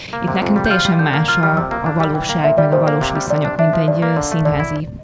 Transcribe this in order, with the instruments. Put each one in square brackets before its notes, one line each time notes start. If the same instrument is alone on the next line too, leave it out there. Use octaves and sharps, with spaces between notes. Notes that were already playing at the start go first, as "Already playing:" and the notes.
[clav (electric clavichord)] A#3
C3
F2
G3
[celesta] G6
[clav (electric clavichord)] F4 [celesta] F6
[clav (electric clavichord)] G3
[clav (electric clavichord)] D3 [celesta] G6
[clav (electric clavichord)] A#3
[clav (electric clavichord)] F4 [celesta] F6
[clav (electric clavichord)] G3 [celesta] F6
[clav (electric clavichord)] C3 [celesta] E6
[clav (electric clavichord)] A#3
D4
G3
[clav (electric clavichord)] E3 [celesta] G5
[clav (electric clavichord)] A#3
[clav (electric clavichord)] A#2 [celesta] E5
[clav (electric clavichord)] G3 [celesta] D5
[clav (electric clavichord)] A#2 [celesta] C5
[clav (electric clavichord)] A#3
C3
G3
[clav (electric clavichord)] C3 [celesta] D5
[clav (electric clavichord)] D4
[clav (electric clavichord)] D4 [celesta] E5
[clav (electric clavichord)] F3
[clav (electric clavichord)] G2 [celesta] D5
[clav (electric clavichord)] A#3
[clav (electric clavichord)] D3 [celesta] D5
[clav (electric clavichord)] A3
[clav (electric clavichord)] D3 [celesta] D5
[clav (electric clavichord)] E4